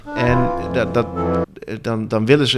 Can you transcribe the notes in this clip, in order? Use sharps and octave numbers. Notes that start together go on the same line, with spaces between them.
D4
E4
E3 F4
F2
E3
F2
E3 A4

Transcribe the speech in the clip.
En dat, dat, dan, dan willen ze.